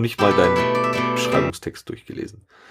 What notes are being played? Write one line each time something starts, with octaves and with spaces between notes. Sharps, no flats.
B2 A3 E4 G4
A4
B4
B2 A3 E4 C#5
D5
E5
B2 A3 E4 D5
D5
C#3 G3 E5